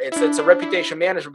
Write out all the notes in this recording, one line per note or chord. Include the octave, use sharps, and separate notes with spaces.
E4
D4
D4
E4